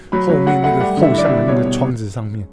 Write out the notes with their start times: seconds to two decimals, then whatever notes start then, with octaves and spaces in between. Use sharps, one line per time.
0.12 F#3 B5
0.30 F#3
0.46 F#3 F#5
0.63 A3 F#5
0.80 G3 F#5
0.97 D3
1.03 E5
1.14 E4 D5
1.25 E5
1.31 G3
1.48 B2 C#5
1.65 B2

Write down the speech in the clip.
后面那个后巷的那个窗子上面。